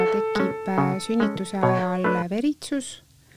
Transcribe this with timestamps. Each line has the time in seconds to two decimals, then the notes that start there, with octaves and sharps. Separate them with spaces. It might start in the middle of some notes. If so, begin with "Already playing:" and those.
Already playing: A4
0.36 G#3 C#4
0.78 C#3
1.20 G#3 C#4
1.63 B2 C#5
2.04 A3 D4 B4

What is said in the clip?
tekib äh, sünnituse ajal veritsus